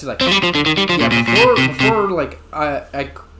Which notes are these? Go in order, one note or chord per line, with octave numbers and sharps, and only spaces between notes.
C4
F3
G3
F3
D3
D#3
G3
F3
A#2
A#2
A#2
C3
C3
C3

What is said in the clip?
She's like, yeah. Before before like I I